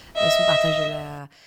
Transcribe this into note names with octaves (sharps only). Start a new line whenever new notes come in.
D#5 E5